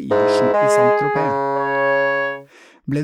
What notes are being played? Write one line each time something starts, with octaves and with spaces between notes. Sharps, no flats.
G#2 E4
G#3 G#4
C#3
C#5